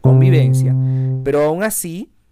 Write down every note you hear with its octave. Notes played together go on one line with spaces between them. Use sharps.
C3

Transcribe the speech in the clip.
convivencia, pero aún así